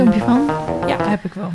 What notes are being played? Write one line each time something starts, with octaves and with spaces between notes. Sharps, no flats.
F3
A#2
A#3
D#3
E2
F3
E3